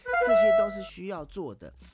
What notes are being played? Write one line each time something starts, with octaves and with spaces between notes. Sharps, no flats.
B4
F5
B4
E5